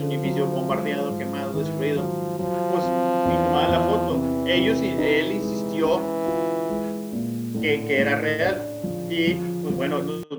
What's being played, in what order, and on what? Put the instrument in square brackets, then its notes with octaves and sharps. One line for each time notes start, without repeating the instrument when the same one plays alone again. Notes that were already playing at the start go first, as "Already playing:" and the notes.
Already playing: [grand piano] D3 [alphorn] F3
[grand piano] F#3
G#3
G#2
[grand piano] D#3 [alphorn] E3
[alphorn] F3 [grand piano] F#3
[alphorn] F3 [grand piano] F#3
[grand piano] C4
E2
E2
[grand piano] C3 [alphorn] E3
[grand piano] C3
D#4
G#3
[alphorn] E3 [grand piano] C#4
[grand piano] F4
G#3
A#2
[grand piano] A2 [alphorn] D3
[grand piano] A2
[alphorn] C#3 [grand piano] D4
[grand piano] F3
F3
F3